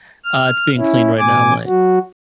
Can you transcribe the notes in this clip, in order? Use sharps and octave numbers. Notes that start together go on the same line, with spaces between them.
F6
C#4 E4
B2 G#5 D6
F#3 F#4